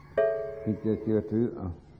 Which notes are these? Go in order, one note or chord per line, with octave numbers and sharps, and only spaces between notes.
G#4 A4 C#5 E5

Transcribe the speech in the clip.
ที่จะเชื่อถืออะ